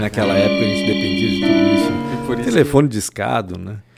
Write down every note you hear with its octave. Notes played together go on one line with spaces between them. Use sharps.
G3 G#3 C#4 F4 D5
D4 E4
C#3 A#3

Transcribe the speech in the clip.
Naquela época a gente dependia de tudo isso. Né? E por isso. Telefone discado, né?